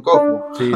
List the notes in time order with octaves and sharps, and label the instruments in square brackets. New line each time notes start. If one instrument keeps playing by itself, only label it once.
[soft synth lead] D4